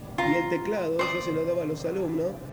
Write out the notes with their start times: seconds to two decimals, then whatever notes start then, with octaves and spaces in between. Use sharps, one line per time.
0.18 F4 A#5
0.99 C5 D5 D#6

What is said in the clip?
y el teclado, yo se lo daba a los alumnos,